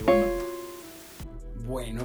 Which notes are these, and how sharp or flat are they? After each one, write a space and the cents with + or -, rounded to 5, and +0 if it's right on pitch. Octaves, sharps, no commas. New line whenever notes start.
F4 +0 C#5 +0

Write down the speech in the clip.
buen Mata. Bueno,